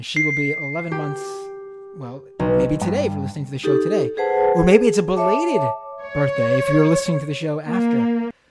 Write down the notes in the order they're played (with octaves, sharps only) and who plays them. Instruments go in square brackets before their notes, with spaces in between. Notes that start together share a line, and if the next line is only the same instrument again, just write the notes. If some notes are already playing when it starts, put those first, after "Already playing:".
[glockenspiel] C7
[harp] G4
B1
[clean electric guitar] G2
[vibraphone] D#4 G4 A4
G#4 B4 C5 F#5 A5
G#4
C#5 E5 A5 D6
[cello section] C#5
A#3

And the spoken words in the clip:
she will be 11 months, well, maybe today if you're listening to the show today. Or maybe it's a belated birthday if you're listening to the show after